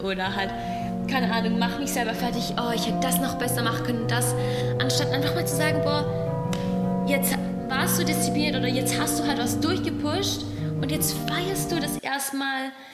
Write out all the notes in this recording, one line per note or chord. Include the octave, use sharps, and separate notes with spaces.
A#2
A#3
F#3
A#2
A#2
F#3
D4
F#3
A3
C#4
F3
D3
A3
F3
F3
F3
C4
B2
D#4
D#4
B2
C4
G#3
B2
A2
E3
E3
G3
E3
A2
G3
A2
C#3
F#3
A#3
C#3
A#3
A#3
A#3
F#3
B2
A#3
D4
A#3
B2
A#3
A#3
D4
G#3
G#2
G#2
G#3
G#2
G#2
G#2
D#3
D3
G3
A#3
A#3
D3
G3